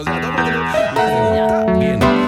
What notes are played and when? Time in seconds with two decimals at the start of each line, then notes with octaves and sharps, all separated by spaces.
0.07 E2
0.37 E2 G6
0.74 D#5 E5
0.96 A3 F#5 A#5
1.68 F#3
2.01 G3 B3 D4 G4 E5 C6